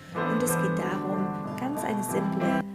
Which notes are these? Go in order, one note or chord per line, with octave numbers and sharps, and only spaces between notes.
E3 B3 D4 A4 C5
E3 B3 D4 A4 C5
D3 A3 D4 F#4 C5
D3 A3 D4 F#4 C5
B2 A3 E4
B2 A3 E4
E3 G3 C4 E4
E3 G3 C4 E4